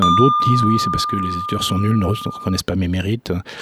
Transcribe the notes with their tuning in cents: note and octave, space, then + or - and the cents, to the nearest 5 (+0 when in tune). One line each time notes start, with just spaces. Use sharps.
D6 +45